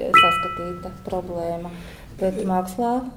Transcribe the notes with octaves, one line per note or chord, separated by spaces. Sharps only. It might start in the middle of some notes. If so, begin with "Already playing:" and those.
E6 B6 D#7 F#7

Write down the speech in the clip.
saskatīta problēma. Bet mākslā,